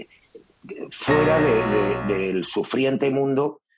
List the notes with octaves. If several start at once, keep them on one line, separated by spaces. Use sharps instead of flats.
B1 F#3 A#6